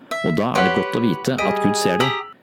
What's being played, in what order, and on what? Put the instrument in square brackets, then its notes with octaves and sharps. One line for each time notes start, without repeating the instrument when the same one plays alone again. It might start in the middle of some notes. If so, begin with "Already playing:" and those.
[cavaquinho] E5
[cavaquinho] G4 B4 C6 [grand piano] C#5 F#5
[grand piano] G3 B6 D7 [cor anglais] G#4 [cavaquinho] D#5
[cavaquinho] G4 A#5 D#6 [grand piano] E6 B6 F#7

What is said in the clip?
og da er det godt å vite at Gud ser de.